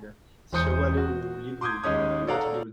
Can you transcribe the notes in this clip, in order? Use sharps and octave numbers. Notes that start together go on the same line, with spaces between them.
E1 E2 C5 D#6 G6 C#7
F#4
C6 D6 D#6 G6 G#6
D#2 G#3 C#4 D#6
A4 C#5 D5 F5 F#5 A#5